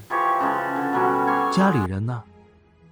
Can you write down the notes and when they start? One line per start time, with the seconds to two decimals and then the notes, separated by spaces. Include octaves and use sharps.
0.10 E3 F3 G4 C#5
0.40 C#3 G#3 A5
0.76 D3
0.93 B2 F#3 G3 C#4
1.27 C#5 D5 G#5 C6
1.59 G#3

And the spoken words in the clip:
家里人呢？